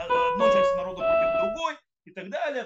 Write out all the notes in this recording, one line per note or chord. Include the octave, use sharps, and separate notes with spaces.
B4
C#5
E5